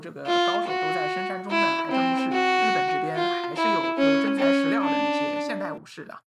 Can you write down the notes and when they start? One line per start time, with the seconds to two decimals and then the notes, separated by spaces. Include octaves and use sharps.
0.26 F4
0.67 F#4
1.50 E4
1.91 C4
2.33 F#4
3.15 F4
3.56 E4
3.98 C#4
4.39 C#4
4.81 D4